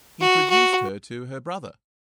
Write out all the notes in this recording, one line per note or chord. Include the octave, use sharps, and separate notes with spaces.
F#4
F#4